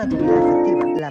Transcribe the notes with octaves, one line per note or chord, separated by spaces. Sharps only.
C4
D#4
F4
A4
D4